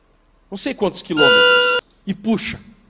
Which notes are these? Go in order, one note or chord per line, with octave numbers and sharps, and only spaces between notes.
B4 F6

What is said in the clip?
não sei quantos quilômetros, e puxa